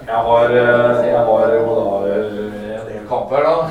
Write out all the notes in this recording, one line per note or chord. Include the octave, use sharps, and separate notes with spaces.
A#2 D#3 A3 D4